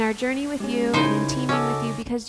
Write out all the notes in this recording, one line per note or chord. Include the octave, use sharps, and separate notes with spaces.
G#3 C#4 G4
C#3 D#4 E4 G4 A#4 C5 C#5 G#5
C#4 F#4 A4 D#5 D6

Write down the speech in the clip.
our journey with you and in teaming with you because